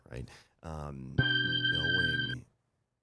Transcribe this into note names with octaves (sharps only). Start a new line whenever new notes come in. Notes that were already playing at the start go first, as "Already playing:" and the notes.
B2 D4 G6